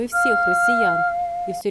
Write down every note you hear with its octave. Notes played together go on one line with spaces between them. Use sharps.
F5 F6